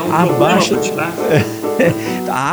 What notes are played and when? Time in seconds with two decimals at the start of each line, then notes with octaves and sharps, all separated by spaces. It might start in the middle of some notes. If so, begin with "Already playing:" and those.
0.05 A2
0.28 G#3 D4 F#4 A4
0.51 A2
0.73 G#3 D4 F#4 A4
0.95 A2
1.17 G#3 D4 F#4 A4
1.39 A2
1.62 G#3 D4 F#4 A4
1.84 A2
2.06 F#3 B3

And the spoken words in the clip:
um abaixo... problema tirar. a